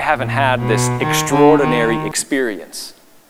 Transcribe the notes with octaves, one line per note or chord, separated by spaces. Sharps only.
A#2
B2
D#3
D3
D#3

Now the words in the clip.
haven't had this extraordinary experience